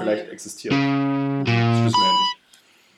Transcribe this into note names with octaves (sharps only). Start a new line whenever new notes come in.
C#3
A#2
B5